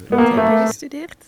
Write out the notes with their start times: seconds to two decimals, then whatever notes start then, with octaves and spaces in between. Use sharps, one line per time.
0.12 B3
0.18 A#3
0.37 A3